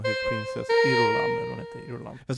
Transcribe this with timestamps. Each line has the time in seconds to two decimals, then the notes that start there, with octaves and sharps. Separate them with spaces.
0.04 C5
0.70 A#4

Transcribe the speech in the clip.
hur prinsess Irulan, eller hon heter, Irulan. Jag